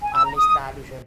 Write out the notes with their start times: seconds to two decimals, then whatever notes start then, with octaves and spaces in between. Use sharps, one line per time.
0.02 G#5
0.14 E6
0.25 A#5
0.36 D#6